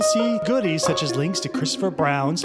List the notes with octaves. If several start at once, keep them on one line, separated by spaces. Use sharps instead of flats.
D#5
C#5 C#6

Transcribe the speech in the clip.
see goodies such as links to Christopher Brown's